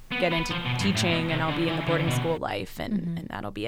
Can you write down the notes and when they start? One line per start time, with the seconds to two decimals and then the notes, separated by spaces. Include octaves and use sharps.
0.12 B3
0.32 B3
0.51 F3
0.66 B2
0.81 G2
0.95 A2
1.10 B2
1.30 C3
1.48 D3
1.68 E3
1.87 D3
2.08 B2